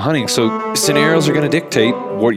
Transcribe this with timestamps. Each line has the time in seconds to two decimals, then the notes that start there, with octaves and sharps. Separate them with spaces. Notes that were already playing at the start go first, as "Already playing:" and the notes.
0.16 B3
0.38 A3
0.59 A3
0.83 G3
0.92 A3
1.08 F#3
1.25 E3
1.40 D3
1.73 G3
1.84 C4
1.90 B3
2.06 G3